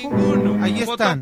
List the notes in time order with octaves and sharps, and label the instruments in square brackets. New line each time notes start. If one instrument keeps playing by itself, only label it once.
[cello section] G#2 [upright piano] B2 G3 B3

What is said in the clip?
Ninguno. Ahí están.